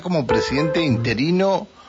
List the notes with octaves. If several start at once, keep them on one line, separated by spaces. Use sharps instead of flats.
A4 B4
A4
C5
A#2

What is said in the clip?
como presidente interino